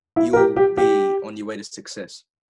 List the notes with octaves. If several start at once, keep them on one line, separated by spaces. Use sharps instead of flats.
E4
A#4
G4
G4
G4